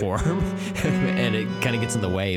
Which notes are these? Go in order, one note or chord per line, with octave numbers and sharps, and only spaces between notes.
G#2 F#3 G3
F#3 B3 C#5
A#2 G3 B4